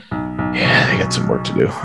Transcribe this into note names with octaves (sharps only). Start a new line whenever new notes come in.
B1
B1
B2
F#3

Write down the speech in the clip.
Yeah, they got some work to do.